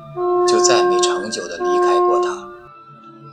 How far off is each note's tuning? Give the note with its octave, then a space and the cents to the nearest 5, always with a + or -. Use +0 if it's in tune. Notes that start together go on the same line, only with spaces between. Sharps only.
F4 +35
F4 +35